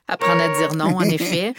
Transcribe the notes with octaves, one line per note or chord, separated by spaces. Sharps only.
A#4 C#5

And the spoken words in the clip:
Apprendre à dire non, en effet.